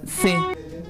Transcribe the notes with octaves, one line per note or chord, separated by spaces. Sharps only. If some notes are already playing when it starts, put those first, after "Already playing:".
F#4